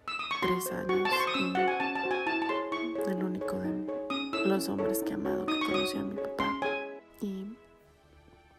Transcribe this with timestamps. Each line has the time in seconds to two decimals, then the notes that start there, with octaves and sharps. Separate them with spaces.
0.08 E6
0.19 D#6
0.31 C#6
0.42 F#4 C6
0.66 C5
0.89 F#4 C#6
1.05 A5
1.11 C5 C6
1.20 C#6
1.27 D#6
1.34 C#4 E6
1.55 F#4 C5 F#5
1.68 G#5
1.80 C#4 A5
1.95 A5
2.03 F#4 C5
2.11 G#5
2.26 E4 A5
2.42 A5
2.49 G#4 C#5 C6
2.72 E4 C#6
2.95 G#4 C#5
3.18 D#4
3.41 G#4 C#5
3.65 D#4
3.88 G#4 C#5
4.10 C#4 D#6
4.33 E4 A4 C#5 E6
4.56 C#4
4.79 E4 A4 C#5
5.02 D#4
5.25 F#4 C#5
5.48 D#4 D#6
5.61 C#6
5.71 F#4 C#5 D#6
5.94 C#4
6.17 G#4 C#5
6.40 C#4 C6
6.62 G#4 C#5 G#5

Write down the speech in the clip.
tres años y el único de los hombres que he amado que conoció a mi papá. Y